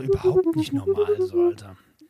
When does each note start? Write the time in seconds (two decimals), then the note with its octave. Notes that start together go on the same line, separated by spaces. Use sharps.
0.08 G4
0.24 F#4
0.34 F#4
0.45 E4
0.55 D#4
0.71 C#4
0.87 G4
0.97 G#4
1.08 G#4
1.18 F#4
1.34 F4